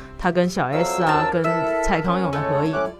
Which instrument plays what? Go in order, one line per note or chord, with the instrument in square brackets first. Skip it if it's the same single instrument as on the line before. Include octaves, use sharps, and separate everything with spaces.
[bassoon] F2 [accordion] F#3 E6 [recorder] F5
[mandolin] D4 F5 A5 [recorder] A#4
[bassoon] E4 [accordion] A4 [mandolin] E5
[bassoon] C#4
[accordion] G#3 A4 [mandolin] A3 [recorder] C#5
[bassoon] A2 [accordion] C#4 D6 F#6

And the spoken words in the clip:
他跟小 S 啊跟蔡康永的合影，